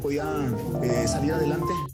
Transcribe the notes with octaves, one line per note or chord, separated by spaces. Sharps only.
G4
E1 A4
A#4
E2 D3 F3
D5
D5
E1 E5
G5
E2 D3 F3 A5
C6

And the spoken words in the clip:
podía eh, salir adelante